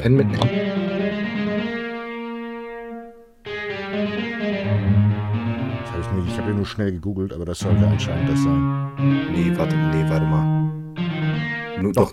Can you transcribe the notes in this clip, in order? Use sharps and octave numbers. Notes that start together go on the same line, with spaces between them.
G#2
A#2
G3
G#3
G3
F3
G3
G#3
G#3
A#3
G#3
G#3
A#3
G#3
G3
G#3
G#3
A#3
G#3
G3
G#2
G2
G#2
G#2
A#2
A#2
C3
A#2
A#2
G2
G#2
C3
C3
C#3
C#3
D#3
F3
D#3
F3
D#3
D#3
A#3